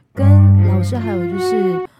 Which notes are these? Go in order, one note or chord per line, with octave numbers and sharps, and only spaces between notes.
G2
F3
F4
F#4